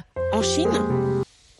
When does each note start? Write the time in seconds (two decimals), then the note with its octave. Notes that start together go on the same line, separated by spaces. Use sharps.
0.16 F2 C5
0.41 F3 G4
0.65 G#3 A#3
0.89 C3 G3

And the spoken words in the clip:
en Chine?